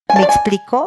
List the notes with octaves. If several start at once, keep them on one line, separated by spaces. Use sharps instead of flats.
G#5
A5
D5
G#5